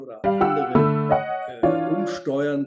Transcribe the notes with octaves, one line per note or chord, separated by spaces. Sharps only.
G3 F5
F4 G4 F#5 E6
D3 A3 B5 E6
C#5 D#5 F#5
E3 D4 F4 C#5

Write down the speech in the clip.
oder andere äh, umsteuern